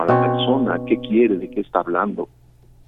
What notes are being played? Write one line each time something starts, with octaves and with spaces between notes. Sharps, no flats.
B2 C4 C#4